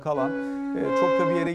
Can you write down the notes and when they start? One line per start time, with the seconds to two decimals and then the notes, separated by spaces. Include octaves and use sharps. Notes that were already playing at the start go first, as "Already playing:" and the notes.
0.15 C#4 B4
0.87 C5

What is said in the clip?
kalan e, çok da bir yere